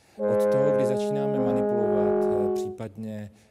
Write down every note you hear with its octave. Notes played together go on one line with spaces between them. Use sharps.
G#3 C5
C4
F#4